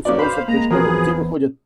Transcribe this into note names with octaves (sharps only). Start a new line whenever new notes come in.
F2 F#3 F#4 B4 D5 D6
C5 F5 B5
G#3 A#3 A#5
E2 F3 C4 F4 F#4 G#4 A#4 B4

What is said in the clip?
sponsor.ru, где выходят